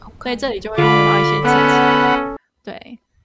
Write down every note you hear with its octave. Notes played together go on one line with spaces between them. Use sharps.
D3 F4 B5 D6
B3 C#4 A4 F#5 B5